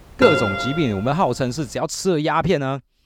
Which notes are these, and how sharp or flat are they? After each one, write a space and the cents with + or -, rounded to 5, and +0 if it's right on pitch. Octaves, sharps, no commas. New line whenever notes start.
F5 -15